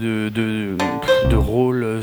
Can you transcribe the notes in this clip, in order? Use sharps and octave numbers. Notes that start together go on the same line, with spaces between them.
D3
C5
C2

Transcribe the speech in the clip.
de, de, rôles